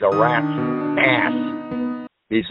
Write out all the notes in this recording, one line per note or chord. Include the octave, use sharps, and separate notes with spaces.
D#3 D#6
D4
B2
D4
D#4
B3
D#4
B3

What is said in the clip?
a rat's ass. He's